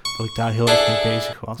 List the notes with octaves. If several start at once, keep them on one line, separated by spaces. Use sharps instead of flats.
C#6
D4 E4 G#4 A4